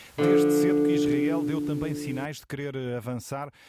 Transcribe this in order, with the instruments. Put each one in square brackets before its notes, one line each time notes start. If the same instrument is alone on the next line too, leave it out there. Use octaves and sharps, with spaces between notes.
[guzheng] D3 F3